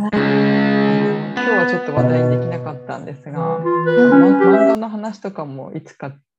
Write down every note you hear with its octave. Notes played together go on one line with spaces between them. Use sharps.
C#3 G#3
B3
B2
E3
F4
B4
C#4
G4
E5